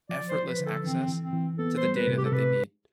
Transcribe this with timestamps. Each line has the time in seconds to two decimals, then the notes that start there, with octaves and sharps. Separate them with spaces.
0.09 F3 D5
0.29 C5
0.34 F3
0.47 B4
0.59 D3
0.66 A4
0.84 E3 C4
1.08 E3
1.21 C4
1.33 E3
1.58 B3 A4
1.77 C5
1.83 G3
1.95 B4
2.07 C3
2.17 G4
2.25 A4
2.32 C3 B4